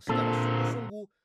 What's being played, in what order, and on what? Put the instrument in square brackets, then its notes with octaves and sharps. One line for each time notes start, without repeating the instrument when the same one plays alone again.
[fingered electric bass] A#2 [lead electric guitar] D3 C4 [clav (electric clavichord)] A4